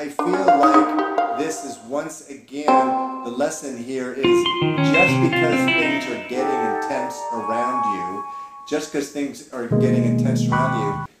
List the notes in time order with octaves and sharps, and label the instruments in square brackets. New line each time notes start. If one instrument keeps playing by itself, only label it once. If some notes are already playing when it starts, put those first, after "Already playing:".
[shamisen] D4
C#4
F5
D#4
D#4
G4
F5
C4
[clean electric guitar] F4
C6
D#3
C#4
C5
C3
F4
C4
E4
D#4
[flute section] D#4 G4 A4 F#5
D5 A#5
G#5 C#6
[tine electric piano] B2 D#3 G#3 A#3 B3
G5 B5 C#6 D6 F#6